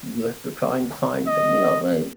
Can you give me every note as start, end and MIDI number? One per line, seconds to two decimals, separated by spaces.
1.27 1.79 75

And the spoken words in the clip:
You have to try and find them. You know,